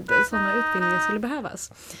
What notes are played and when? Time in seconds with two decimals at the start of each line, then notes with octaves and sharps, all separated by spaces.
0.10 B4
0.33 D#4
0.80 D#4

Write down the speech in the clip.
sådana utbildningar skulle behövas.